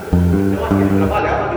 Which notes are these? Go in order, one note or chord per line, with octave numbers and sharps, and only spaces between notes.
F2
G2
G2
G2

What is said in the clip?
Então ele trabalhava